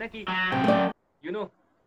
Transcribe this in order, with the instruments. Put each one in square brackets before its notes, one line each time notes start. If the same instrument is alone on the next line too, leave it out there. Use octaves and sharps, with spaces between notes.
[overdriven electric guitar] F#3
[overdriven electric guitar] F#2 G5 [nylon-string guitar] C3
[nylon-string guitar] A3 D5